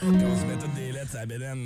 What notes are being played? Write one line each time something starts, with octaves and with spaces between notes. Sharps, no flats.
F#3
D#4
F4
D#3